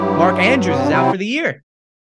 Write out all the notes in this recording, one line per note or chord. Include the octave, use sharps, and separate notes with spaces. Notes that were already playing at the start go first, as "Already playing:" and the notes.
Already playing: G2 F#3 E4 G4
B3
C4
D4
C3 F#3 C4 E4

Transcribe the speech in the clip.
Mark Andrews is out for the year.